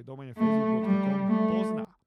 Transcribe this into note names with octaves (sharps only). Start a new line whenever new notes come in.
A3
G3
A3